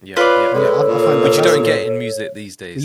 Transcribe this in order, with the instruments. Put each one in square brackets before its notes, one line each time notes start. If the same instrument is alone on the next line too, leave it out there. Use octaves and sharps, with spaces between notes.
[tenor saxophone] F4 [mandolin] B4 D5 [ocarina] C#5
[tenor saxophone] G#3 [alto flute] A4
[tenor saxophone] A#2